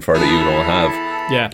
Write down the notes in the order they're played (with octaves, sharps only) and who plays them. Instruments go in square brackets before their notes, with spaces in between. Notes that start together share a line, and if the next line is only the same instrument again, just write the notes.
[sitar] E3 B3 G#4 [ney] E4 [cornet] A4 [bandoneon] A5 B5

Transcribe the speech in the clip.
for that you don't have. Yeah.